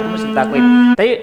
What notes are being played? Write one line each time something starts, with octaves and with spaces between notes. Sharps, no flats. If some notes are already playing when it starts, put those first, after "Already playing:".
Already playing: A3
B3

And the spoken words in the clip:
itu mesti kita akuin. Tapi